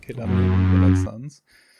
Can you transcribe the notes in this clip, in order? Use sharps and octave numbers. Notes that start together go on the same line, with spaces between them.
F#2